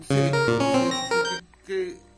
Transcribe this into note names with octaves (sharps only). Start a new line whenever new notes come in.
C#3
A#4
A#2
C#4
C4
A#6
A#4
G6